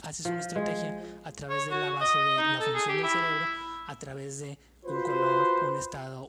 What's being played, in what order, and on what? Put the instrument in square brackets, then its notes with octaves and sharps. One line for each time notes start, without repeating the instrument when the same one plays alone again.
[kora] F3
G#3
[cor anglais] C#5
F#4
D#5
D#4
A4
G#4
G4
E4
[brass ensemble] F4 F#4 B4 C5